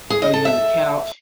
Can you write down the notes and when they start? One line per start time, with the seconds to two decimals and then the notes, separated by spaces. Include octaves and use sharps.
0.10 G#4
0.22 D#5
0.34 A4
0.45 E5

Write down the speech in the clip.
throw you in the couch.